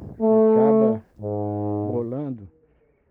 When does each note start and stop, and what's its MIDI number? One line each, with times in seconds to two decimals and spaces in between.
0.22 0.92 57
1.20 1.98 44